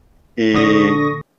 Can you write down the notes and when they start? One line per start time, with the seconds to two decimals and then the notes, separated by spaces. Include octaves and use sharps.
0.54 A#1 D3 C#6 D#6 A#6